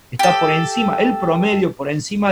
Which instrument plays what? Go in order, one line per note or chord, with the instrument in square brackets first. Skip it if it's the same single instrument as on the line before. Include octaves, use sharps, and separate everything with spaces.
[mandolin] G4 A4